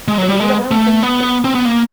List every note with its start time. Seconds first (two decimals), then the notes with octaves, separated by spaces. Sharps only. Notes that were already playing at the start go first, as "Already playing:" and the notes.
0.08 G#3
0.18 F#3
0.28 G3
0.40 G#3
0.71 A3
1.03 B3
1.44 C4
1.55 B3
1.65 A#3